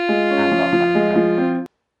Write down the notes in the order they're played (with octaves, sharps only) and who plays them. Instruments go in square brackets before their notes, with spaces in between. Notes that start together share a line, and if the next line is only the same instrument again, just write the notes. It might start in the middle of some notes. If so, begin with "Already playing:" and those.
Already playing: [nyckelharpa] F4
[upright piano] G#3
C#4
F3
F3
G#3
F3
C4